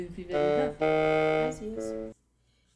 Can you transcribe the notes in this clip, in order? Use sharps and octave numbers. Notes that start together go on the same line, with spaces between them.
D3
D#3
A2